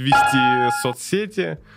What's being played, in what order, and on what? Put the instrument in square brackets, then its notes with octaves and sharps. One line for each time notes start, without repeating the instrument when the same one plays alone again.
[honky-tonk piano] G#5 F6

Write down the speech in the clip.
вести соцсети.